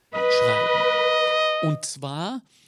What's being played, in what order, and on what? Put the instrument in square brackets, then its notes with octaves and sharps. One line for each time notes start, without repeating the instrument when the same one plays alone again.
[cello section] B4 [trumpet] D#5